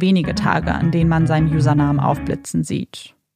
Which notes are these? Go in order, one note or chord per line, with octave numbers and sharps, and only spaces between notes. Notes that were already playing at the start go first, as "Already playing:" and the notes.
D2 F#3
G#3
C#3
D2
C#3
C#2
B2
C#2 C#4
C#4
B2
C#4
D2 D4
C#3
D4
D2 C#4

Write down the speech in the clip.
wenige Tage, an denen man seinen Usernamen aufblitzen sieht.